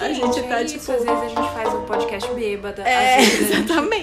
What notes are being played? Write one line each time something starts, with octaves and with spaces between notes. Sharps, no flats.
B3 D#4
D4 F4
D4 F4
B3 D#4
A#3 D4
B3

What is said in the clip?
a gente tá, é isso. tipo. Às vezes a gente faz o podcast bêbada, É, às vezes a gente exatamente.